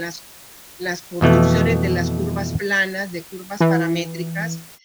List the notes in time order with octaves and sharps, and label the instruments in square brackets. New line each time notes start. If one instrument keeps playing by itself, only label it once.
[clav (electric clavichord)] F2 B2 E3 A3
[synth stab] E3